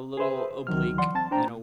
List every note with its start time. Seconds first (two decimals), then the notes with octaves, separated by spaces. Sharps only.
0.17 G#4 B4 C5 E5
0.67 C#2 D#3 F#3 F6
0.98 E3 D5 F#5 C6
1.14 C2 C4 A5 A6
1.31 D4 C5 G5 A#5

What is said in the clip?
little oblique mm-hmm. in a mm-hmm.